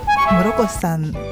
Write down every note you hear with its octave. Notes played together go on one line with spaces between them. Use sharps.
G#5
C#6
E5